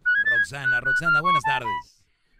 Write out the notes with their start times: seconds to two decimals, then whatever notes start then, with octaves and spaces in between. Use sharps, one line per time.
0.06 F#6
0.15 G#6
0.25 A6
0.35 G#6
0.64 F#6
0.85 F#6
1.05 F6
1.24 C#6
1.44 A5
1.64 B5